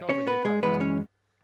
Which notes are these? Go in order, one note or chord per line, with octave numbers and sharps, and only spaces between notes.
C#4 C#5
B3 B4
G#3 G#4
F#2 E3 G#3 B3 B4
C#4 C#5